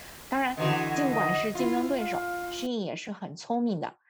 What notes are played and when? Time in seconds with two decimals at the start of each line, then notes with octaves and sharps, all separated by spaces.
0.57 D3 E3 F#4 D#5
1.55 E4 F4
2.00 F5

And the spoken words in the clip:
当然，尽管是竞争对手，Shein 也是很聪明的。